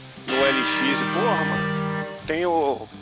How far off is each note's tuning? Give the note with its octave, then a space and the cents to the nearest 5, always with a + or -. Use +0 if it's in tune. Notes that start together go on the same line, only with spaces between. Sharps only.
D#3 +0 G3 +0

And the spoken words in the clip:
no LX e, porra, mano, tem o.